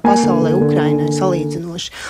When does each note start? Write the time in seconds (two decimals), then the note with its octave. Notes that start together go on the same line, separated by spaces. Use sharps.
0.04 A#3 G#5
0.23 D3
0.42 D3
0.61 D3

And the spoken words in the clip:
pasaulē Ukrainai salīdzinoši.